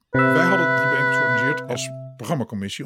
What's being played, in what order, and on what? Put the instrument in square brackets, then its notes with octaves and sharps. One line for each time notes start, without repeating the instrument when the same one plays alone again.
[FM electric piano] C3 E5 [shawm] B4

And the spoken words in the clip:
Wij hadden die bijeenkomst georganiseerd als programmacommissie.